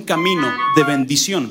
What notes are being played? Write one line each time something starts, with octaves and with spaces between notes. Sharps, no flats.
C6
B3
C#6
F5